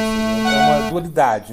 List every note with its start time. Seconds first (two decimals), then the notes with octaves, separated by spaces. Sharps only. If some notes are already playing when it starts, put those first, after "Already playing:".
Already playing: A3
0.46 F#5